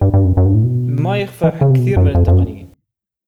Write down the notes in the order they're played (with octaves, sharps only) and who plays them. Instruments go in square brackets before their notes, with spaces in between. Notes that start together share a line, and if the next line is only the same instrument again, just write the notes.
[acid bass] G2
G2
F#2
F#2
G2
A2
B2
E3
C#3
C3
B2
F#2
F2
F2
F#2